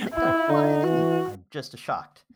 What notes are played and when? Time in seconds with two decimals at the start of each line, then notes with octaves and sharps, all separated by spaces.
0.14 E4
0.49 D3 D#4
0.84 E3 F#4